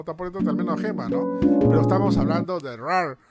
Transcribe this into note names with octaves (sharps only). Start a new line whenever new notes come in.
F#3 G3 A#3 D4
C#4 B4
G#3 C#4 D4 F4
A#2 A#3 G#4
F#3 G#3 C#4